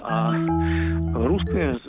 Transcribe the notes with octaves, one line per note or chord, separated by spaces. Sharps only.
E3
E4
E2
E4
E3
D2
F3
A4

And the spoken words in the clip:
а русская,